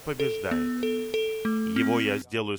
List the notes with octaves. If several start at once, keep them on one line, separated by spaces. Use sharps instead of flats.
A4
B3
A4
A4
A3
C4